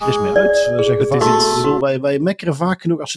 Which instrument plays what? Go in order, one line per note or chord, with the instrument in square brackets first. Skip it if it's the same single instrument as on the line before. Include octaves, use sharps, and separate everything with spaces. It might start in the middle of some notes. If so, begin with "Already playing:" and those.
Already playing: [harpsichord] G#3 [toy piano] G#4
[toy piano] D5
G#4
[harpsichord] A3 [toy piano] F#4
[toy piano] F#4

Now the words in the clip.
er eens mee uit. We zeggen Het vaak, is iets- ik bedoel, wij, wij mekkeren vaak genoeg als ze